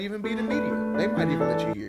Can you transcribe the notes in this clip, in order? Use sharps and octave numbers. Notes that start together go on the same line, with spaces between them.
A3
D4 B4
A3
D4 B4
E3
D4 A4 D5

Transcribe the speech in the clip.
even be the media. They might even let you hear